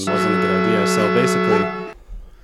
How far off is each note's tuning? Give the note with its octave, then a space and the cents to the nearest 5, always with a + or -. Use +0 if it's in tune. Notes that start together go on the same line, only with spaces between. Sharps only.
F#3 +0 A4 -40 E5 +20